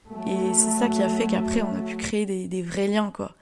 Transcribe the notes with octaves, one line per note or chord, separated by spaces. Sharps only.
F#3 A3